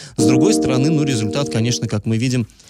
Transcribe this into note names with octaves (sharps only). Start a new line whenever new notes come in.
D#3 G3 A#3 D#4 G4